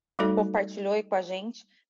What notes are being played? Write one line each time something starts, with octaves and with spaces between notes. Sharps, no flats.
G3 A3 D#4 F#4 A4 D5